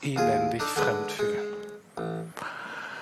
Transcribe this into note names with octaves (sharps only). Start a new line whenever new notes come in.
D#2 F4 G#4
D4 D#4 A4
D3 G#3 B4
G#3
A1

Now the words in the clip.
elendig fremd fühlen.